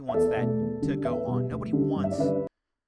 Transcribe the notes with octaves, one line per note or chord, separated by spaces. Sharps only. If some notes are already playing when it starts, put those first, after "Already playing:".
E5
E2 A4 D5
B2 A3
E2
D3 G3
E2 B4 E5
B2 G3
D2
D3 G3
G2
E5
D5
D3 G3 B4 E5